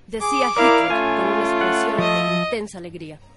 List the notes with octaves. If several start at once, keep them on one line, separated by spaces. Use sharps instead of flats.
G#4 D6
E4 A#4 D5 F5
A3 C#4 F4 G#5
F#5
F3 D#5 E5